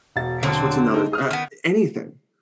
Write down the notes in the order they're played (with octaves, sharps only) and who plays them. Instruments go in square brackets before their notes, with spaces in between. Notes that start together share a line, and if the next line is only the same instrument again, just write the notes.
[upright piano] E1 F#4 A6
[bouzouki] D3 F#3 C4
[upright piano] A3 D#4
G#4 D#6 F6
[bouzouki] D#3 B3 [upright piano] F6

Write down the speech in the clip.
gosh what's another uh, anything